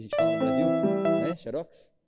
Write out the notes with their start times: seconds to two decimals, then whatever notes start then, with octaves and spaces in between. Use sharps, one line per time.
0.13 D5
0.18 E3 E5
0.40 C4
0.62 E3
0.83 G3
1.05 E3 E5